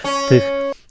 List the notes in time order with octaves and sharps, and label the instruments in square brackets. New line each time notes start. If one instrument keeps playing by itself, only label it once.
[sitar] C#4